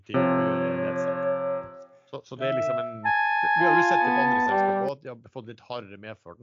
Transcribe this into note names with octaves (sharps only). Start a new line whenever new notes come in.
C3 F3 C#5
E5
G#5 A5
F4
B3
G3